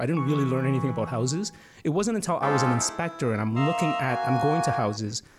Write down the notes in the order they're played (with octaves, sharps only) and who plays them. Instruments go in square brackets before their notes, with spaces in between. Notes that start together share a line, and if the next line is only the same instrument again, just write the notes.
[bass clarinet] E3 [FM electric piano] C#6
[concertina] G#3 C4 D#4 F4 G4 A4
E4
A#3 D#5 E5 A#5 C6 E6
A#3 F#4 G#5